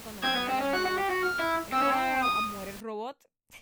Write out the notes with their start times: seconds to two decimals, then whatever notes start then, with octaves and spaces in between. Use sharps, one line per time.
0.23 C4 G#6
0.36 B3
0.49 C4
0.61 C#4
0.73 F#4 F#6
0.85 F#4
0.98 G4
1.10 F#4
1.23 F6
1.39 E4
1.72 C4 E6
1.82 C#4
1.92 C4
2.23 D#6